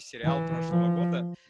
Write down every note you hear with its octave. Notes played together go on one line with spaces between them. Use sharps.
E3
F3